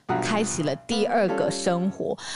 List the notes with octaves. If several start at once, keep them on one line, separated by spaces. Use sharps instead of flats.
B1 G2 B2 F3 F#5 A#5
A#3 B3
G3 C#4 F4 A4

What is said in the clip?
开启了第二个生活，